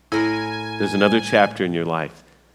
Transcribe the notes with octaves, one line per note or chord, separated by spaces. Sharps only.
A2 E4 A#4 G#5